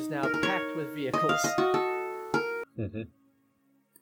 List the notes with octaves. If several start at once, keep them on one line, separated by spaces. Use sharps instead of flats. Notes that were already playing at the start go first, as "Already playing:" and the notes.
Already playing: D#4
A#4
A#4
C#5
D#5
F5
D#5
F#4
A4
A#4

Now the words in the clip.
is now packed with vehicles. Mhm.